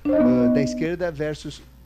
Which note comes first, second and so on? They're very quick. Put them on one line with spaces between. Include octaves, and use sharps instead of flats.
D4 C5 D#5 D#4 B3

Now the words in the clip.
uh, da esquerda versus